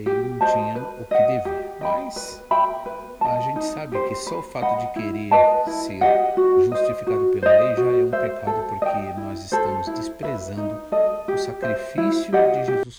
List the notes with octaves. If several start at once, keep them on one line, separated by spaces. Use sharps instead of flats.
G4
C5 D#5 A5
B4
D#5 F#5
G4
D#5 G5 B5
B4
E5 G5 B5
B4
D#5 A5
D#4
G4 C5
B4
D#5 F#5 B5
E4
B4 D#5 A5
E4
G4 D#5 F#5
F#4
C5 D#5
F#4
C5 D#5
F#4
C5 E5
A4
D#5
G5
E4
A4 C5
E4
B4 E5
D#4
A4 D#5
G4
C5 E5
E4
G4 D#5 F#5
G4